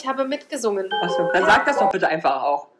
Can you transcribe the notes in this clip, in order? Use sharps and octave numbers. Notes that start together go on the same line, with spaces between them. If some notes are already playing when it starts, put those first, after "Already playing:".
A4 G#5 G6 G7
G4 C5 C6
A5 F#6
B5 C#6 E6 F#6
B6
B4 C#5 D5 G5 A5 B5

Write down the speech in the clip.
ich habe mitgesungen. Achso, dann Ja. sag das doch bitte einfach auch.